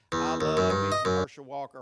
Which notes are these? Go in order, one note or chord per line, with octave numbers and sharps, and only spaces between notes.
E2
D#2
F#2
G2
D#5
F#2